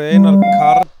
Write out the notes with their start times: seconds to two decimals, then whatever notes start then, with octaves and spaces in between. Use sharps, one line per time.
0.10 G3
0.42 F5
0.60 F#5